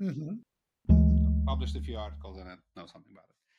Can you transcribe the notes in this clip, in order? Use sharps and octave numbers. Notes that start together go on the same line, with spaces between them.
D2 E3 G#3